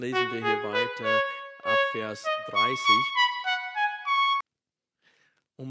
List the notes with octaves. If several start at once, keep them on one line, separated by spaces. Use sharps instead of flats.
F#4
G#4
B4
C#5
C#5
D#5
C#6
C#6
B5
F#5
G#5
C#6